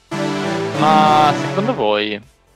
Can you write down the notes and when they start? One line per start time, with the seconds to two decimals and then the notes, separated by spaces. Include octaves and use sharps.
0.11 D3 G3 D4 E4
0.43 A2 E3 G3
0.73 D3 F3 G#3 C#4 D#4
1.05 B2 F#3 D4 E4
1.36 C#3 F#3